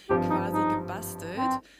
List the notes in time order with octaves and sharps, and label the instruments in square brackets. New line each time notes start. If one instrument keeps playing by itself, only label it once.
[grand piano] G#1 G2 F3 [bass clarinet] G4
[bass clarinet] D#4
D#4
C4